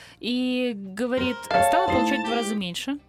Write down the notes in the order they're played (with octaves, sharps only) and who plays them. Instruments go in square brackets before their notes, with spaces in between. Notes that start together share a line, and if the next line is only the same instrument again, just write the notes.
[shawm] A#4 [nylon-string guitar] C5
[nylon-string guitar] A4 C#5 [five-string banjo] F5 [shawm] A5
[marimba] A3 D#4 E4 [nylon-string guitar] C5
[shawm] G4